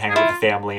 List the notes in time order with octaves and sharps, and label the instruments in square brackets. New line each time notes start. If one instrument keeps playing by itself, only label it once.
[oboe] G#4
[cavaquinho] E4 [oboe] F4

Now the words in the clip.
hang out with the family.